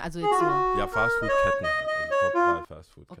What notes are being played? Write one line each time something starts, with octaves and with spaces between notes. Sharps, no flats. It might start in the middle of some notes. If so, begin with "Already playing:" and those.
G#4
F#4
F4
F#4
A#4
D#5
C#5
D#5
D#5
C#5
F4